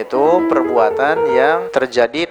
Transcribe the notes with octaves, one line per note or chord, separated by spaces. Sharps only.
D#4
E4
E4
E4
G#4
A#4
A4
A4
A#4
A#4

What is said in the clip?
itu perbuatan yang terjadi